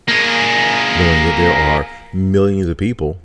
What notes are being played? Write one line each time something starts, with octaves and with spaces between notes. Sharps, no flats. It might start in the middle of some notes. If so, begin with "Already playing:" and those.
A#3 G#4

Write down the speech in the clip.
Knowing that there are millions of people.